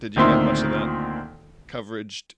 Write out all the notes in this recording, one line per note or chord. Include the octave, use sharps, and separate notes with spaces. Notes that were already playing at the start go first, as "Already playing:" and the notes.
D2 A#2 D#3 C4 E5 C6